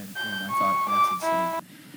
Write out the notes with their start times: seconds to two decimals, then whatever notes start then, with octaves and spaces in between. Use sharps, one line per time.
0.17 G6
0.50 C#6
0.89 D6
1.24 E4